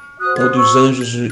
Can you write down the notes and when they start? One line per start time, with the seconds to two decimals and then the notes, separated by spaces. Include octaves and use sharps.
0.19 F#4 C5 D#6 F#6
0.37 D#6 F#6
0.49 D#6
0.55 C#6 E6